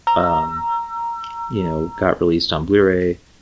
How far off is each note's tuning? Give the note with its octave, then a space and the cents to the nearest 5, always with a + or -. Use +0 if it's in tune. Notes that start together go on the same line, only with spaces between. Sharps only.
A#5 +0 E6 +30